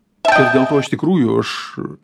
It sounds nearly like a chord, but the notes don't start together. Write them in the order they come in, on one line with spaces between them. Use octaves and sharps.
E5 A5 G5 D#5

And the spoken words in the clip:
ir dėl to iš tikrųjų aš,